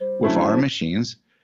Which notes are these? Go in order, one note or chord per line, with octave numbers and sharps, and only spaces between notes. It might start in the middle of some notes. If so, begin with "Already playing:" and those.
Already playing: G3 C5
D3 F#3 A3 C#4 E4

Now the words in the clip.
with our machines.